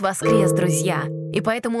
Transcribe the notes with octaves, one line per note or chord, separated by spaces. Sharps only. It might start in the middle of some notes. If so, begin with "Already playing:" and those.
D#3 E4 A4 A#4 C5 C#6